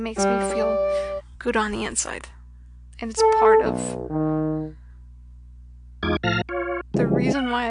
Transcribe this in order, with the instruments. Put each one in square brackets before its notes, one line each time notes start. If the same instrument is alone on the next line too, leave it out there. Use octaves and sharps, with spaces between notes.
[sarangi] G3
D5
[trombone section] A4
B1
D#3
[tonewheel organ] E2 G#3 D#4 F4 D6 G#6
A2 F3 F5 A5 F6 A#6
F4 C#5
C#3 E3 F3 G3 G#3
F#5